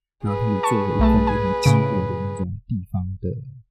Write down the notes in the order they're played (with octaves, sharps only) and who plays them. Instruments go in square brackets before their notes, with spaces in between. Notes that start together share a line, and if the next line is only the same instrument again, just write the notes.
[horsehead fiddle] G#4 B4
[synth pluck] A5 C#6
B1 A3 A5
G#5
A2 C#3 D7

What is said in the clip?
然后他们做了一份非常精美的那种地方的